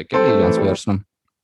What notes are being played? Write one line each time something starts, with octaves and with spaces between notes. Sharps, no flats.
C4 A4 C5
A3
E3
G3